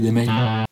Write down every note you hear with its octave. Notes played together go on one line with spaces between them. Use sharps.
A2
B2
A2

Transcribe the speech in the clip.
des mails.